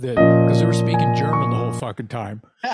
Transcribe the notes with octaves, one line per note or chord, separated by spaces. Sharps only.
A#2 F3 C#4 D#5
G#5
C#6